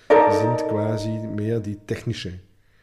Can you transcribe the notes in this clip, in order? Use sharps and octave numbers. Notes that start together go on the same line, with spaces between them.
D#4 A4 A#4 D5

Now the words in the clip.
sind quasi mehr die technische